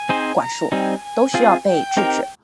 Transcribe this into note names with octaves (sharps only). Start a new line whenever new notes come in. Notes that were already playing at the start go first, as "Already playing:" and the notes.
Already playing: G#5
C4 D#4 G#4 C5
A#5
G3 C4 D#4 G#5
G#5
C4 F4 G#4
G5
C4 D#4 G4 A#4